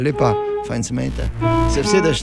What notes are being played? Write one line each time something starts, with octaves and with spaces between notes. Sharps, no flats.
G#4
E4
G#3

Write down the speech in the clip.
lepa. Fajn se mejte. Se vsedeš